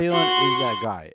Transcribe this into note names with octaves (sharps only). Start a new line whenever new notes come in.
F#4 C6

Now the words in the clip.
Thielen is that guy.